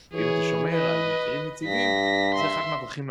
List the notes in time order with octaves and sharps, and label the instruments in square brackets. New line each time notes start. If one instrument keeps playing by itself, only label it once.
[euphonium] E3 [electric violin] G#4 C#5
[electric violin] B4 D#5
[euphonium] G2 [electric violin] A#6 B6
[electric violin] E5 C6